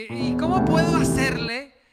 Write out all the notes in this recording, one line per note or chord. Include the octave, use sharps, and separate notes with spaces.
A#2
E1 B2
C2 C3
D3
D2 D#3
E2 E3
C3